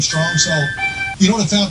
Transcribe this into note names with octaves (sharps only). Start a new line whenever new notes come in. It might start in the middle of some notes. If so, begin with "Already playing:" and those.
G6 A6
G5 D7